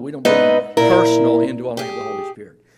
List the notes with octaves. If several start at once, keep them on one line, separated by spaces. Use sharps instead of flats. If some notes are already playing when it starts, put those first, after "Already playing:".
G#2 B3 D#4 B4 D#5 E5
A#2 E4 A#4
G4 G#4